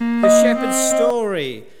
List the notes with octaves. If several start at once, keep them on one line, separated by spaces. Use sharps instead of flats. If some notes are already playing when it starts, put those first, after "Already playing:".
Already playing: A#3
D#5
C4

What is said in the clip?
the shepherd's story